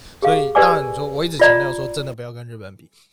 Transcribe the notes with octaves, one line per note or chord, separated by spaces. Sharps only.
G4 G#4 F5
G4 A#4 B4 D5 G#5 D6
F4 D5 A#5